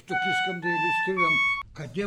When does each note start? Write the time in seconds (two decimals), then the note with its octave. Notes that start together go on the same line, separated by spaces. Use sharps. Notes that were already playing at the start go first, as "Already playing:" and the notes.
0.12 F#5
0.65 A5
1.18 C#6